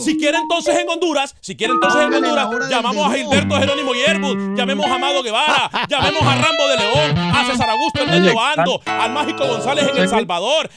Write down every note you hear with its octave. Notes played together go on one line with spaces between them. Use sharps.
D#4
A#5
D5
E4 A#4 D#6
F4 F#5 B5 D6 F#6 F7
E4 A4 A#4
F5 E6
A#4 F#6
G2
B4 C#5
G3
F4 F#5
G4
B2
E5
A#4
D3
F3
B3
A5
D4
F4
A2 F#5 C#6 E6 E7
C#3 D#4
C#4 F6 G7